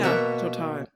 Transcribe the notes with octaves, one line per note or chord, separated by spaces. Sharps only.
B2 A#3 F#4 E5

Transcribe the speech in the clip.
Ja, total.